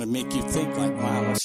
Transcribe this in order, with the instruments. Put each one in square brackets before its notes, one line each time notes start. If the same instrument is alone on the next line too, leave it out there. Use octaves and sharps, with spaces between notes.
[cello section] C#3 G#3 C#4
A2 G#3 C#4 E4